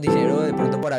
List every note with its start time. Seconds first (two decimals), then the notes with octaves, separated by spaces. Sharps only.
0.07 E3 G3 C4 A4
0.52 G4
0.59 C3 G3 C4 A4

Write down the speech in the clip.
dinero de pronto para